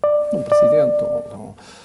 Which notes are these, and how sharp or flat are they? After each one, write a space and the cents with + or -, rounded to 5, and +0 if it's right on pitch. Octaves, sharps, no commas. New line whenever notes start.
D5 +15
D5 +20